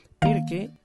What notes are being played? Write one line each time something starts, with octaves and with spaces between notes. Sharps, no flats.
D#3 A#3 F5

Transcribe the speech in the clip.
perquè